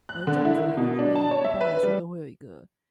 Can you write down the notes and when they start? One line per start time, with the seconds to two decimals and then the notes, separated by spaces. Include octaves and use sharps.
0.09 F#6
0.27 D3
0.45 E4
0.58 D#3
0.77 B2
0.99 D4
1.15 A5
1.31 C#5
1.44 E5
1.61 B4
1.83 G3